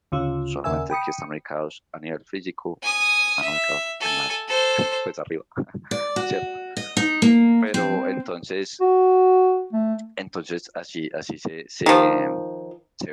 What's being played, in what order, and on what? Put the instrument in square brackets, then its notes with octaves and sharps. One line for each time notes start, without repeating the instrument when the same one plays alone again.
[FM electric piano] D2 C#3 F4
D#2 C#3 A#4 E5 G#5 E6
G5 B5 D#6 C#7
[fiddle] G#5 D#6
E5
A4 G#5
A4 C5
[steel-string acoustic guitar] D5
F#4
D#5
D#4
A#3
C4
[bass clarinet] F#4
A3
[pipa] D#3 F3